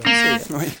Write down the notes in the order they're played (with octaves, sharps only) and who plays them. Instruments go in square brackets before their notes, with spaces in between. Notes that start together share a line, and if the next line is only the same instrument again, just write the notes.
[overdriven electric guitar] A#3